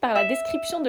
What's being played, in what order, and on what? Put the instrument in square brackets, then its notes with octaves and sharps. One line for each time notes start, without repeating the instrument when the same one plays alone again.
[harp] E5